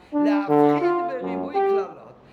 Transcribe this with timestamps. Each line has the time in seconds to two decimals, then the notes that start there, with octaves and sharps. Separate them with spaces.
0.13 D4
0.48 D3
0.81 F4
1.22 F#2
1.55 G4